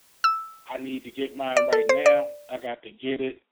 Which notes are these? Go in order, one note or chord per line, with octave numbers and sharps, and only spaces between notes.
E6
D5
A4
C5
D5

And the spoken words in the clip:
"I need to get mine right now. I got to get it.